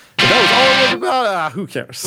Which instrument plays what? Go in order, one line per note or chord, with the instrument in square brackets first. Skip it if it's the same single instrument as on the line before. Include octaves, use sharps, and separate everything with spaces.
[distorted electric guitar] G3 F4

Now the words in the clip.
If that was all it was about, ah, who cares?